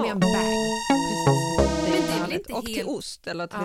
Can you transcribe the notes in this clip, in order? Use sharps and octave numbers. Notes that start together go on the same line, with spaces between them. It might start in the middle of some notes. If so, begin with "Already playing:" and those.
F#3 A3 A#5
E3 C#4
C#3
C#2 D#4